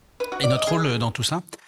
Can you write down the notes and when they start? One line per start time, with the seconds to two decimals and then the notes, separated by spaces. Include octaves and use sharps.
0.20 B4
0.32 F#4
0.44 D5
0.55 D#5
0.67 G#4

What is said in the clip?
Et notre rôle dans tout ça,